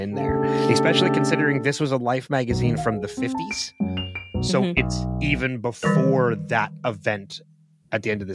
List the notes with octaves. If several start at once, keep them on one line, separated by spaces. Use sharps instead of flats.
C#3 A3 D4 G4 A4
B1
D#3
F5
G#4
C4
A5
D7
F#2
F7
D7
B1
B1
D#3 E3 G3 A#4